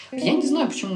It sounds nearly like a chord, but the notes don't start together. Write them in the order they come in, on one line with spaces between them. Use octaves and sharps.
C4 B3 D#4 F#4 D4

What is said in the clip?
Я не знаю, почему